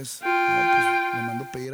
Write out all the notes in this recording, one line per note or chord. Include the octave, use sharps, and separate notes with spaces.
F4 G5